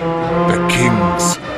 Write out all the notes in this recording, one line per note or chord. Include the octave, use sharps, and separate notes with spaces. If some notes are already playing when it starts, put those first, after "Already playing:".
Already playing: E3
F3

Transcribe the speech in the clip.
the king's